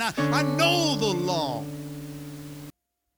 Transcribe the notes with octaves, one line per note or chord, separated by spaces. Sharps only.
D3 C#4 D4 C#5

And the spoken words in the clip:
I, I know the law.